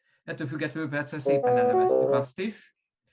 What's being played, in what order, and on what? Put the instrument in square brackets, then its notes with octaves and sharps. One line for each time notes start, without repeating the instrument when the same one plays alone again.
[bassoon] C#3
B3
F#4
C2
C#3